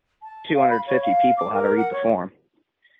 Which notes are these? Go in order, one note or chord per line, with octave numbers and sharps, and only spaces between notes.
A5
F5
B5
C#5
F5
D6
A#4
F#5
C#5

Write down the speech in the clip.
250 people how to read the form.